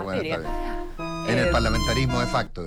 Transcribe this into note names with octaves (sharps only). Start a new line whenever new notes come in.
B1
D#4 F4
E3 E4 D#6
C2 C#3 F6
C6
F#3 D#4 E4 F5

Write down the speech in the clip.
Bueno, está bien. En el parlamentarismo de facto,